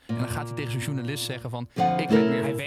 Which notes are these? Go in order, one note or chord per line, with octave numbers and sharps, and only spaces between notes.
A#2
F2 D3 F3 F5 F#5
C#3 A3 E4 A4 A#4